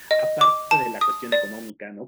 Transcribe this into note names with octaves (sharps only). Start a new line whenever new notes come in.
D#5
D6
A5
D#6
D5